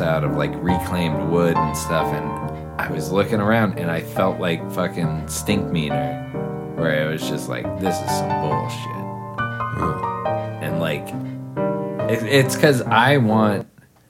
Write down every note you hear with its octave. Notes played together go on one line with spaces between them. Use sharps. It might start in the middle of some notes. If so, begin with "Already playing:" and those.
Already playing: D2
D3 F#3 C4 D#4
F#2 G5 A#5
D3 G3 D4
D#2 A5 C6
D3 A3 D#4 G5 A#5
D#2
D3 F#3 A#3
A#2
A3 D4
A#2 D#5 G5
G3 D4
D#2
D3 A3 C4
C3 D5 F#5
D#3 G3 A#3 D#4
C3 D5
F#3 C4 D#4
G2 D#5
D#5 G5
D3 G3 D4 F#5 A5
F#5 A5
A#2 A5 C6
G3 D4
A#2 D6 F#6
C6 D#6
F#3 A#3 C6 D#6
A#5 D6
A2 D#5 G5
G3 D4
C3
D#3 G3 D4
A2 D#5
G3 C4
A#2
F#3 A#3